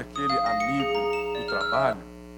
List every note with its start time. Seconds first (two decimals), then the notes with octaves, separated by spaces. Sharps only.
0.16 D#6
0.30 F5
0.46 A#6
0.60 C#7
0.80 G#4
0.95 A#5
1.13 E7
1.35 D5
1.48 F6
1.61 E6
1.73 E5